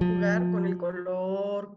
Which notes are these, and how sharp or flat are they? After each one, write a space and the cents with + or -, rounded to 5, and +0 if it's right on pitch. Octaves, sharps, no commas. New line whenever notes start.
F3 +30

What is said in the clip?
jugar con el color,